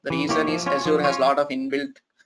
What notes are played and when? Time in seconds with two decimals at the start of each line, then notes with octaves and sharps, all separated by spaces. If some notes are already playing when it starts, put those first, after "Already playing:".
0.10 E3
0.29 A#3 E4 G4 C#5
0.48 F3
0.66 C#4 F4 C#5
0.86 F3
1.04 C#4 F4 C#5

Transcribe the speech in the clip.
The reason is Azure has a lot of inbuilt